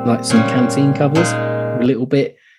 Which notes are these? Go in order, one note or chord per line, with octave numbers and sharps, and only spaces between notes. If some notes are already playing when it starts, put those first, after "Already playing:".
Already playing: A#2 G3 C4
A#2 C#4
G3
A#2 G#3 D#4